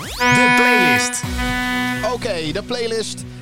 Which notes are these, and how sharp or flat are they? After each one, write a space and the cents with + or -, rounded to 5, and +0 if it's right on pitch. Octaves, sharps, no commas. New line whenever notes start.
B3 -5
B3 +15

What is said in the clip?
De playlist. Oké, de playlist.